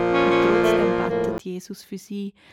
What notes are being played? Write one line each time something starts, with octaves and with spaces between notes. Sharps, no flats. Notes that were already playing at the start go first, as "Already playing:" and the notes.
Already playing: A#2 F3
C#4
C#4
A#3
A3
A#3
A2 F3 A#3